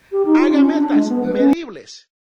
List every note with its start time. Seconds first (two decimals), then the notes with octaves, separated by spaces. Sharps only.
0.12 G4
0.25 D#4
0.38 F4
0.52 C#4
0.66 D4
0.81 D4
0.95 G#3
1.09 B3
1.23 B4
1.39 C#4